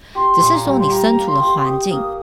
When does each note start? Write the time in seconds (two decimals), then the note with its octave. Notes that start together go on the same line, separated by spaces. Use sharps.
0.15 G4 C6
0.40 A#2
0.53 A#5
0.65 G3
0.79 C6
0.90 G4 A#5
1.15 A#3
1.28 C6
1.40 G4
1.57 C6
1.65 G4 D#6
1.90 A#3 D#6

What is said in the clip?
只是说你身处的环境